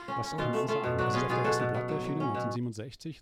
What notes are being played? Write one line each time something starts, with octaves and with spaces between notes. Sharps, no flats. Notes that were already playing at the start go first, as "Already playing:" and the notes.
Already playing: F4
C#4
C#4
B2 F4
A3
A3 F4
B2
F#3 D4 F#4
C#4 F4 G#4
B2 F4 G#4
B2 F#4 A4
B2
B2
F#3
F#3
C#4
B2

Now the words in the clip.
Das und kann man sagen. Also es ist auf der ersten Platte erschienen, 1967,